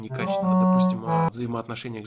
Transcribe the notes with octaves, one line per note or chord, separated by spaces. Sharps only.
C3
F#3
G3
F#3
E3